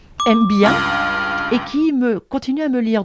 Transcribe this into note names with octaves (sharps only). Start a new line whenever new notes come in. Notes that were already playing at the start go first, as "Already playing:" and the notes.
D6
C#2 G2 F6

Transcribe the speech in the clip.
aime bien et qui me continue à me lire.